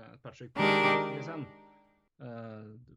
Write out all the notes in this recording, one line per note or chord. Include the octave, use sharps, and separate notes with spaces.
D#3 G#3 D4 G4 A#4